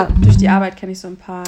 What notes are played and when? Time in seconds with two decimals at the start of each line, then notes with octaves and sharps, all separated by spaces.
0.09 E3
0.16 F#3
0.22 G#2
0.29 E3
0.35 G3